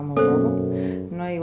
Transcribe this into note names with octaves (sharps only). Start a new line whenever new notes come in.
F#2 B2 A#3 C#4 A4 C5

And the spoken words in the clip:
Moldova. Noi